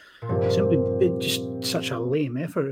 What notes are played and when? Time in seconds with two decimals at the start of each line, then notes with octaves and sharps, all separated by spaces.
0.22 A#2
0.29 G2 C3 F3 C4 G4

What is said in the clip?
Simply, it just such a lame effort.